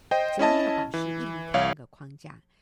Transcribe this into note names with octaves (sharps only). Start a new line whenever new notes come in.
C5 D#5 G5
C#4 E4 D#5 A5
E3
C2 C#5 F5